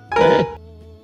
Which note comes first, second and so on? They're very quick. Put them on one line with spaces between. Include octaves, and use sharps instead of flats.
G#5 A#4 B4